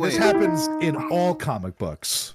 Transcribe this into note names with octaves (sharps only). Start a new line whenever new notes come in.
E4
G4
E4
D#4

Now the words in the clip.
This happens in all comic books.